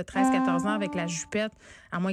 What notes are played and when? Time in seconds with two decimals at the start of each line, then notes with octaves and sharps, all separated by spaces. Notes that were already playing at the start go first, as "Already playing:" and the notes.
0.16 C4
0.67 D4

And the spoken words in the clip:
13-14 ans avec la jupette à moins